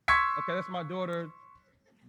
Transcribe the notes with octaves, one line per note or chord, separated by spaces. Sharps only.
C6 C#6 E6 G#6 B6 C#7